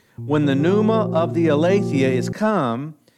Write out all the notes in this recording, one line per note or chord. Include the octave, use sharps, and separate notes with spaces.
A#2
F3
G4
A#2 F#4
F3
A#2
F3
A#2 G4
F3